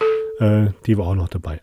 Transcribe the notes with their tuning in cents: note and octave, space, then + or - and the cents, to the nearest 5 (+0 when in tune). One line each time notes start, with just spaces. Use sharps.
A4 +0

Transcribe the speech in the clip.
Äh, die war auch noch dabei.